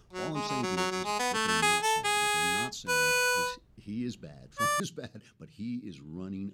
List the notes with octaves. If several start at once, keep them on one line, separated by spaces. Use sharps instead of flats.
F#3
G#3
G#3
F#3
F#3
F#3
G#3
B3
A3
A3
G#4
A4
G#4
B4
D5